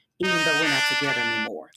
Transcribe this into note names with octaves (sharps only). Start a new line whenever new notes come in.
D#4
D4
D4